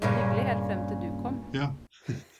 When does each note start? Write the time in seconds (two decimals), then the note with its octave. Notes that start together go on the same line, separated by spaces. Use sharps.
0.02 G2 A#2 C#3